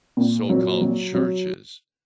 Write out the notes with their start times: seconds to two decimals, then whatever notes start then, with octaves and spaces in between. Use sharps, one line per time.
0.17 A#2
0.50 F#3
0.81 F#3
1.15 F#3